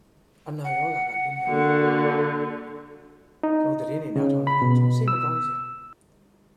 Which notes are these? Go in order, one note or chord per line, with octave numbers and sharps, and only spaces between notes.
F#5
A#2 D3 A#3 F#4
D#4
C#3
B5
B2
E6